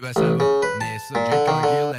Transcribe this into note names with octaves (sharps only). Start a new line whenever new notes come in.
A1
C#3
B4
A5
A#2
D3
D#3
D3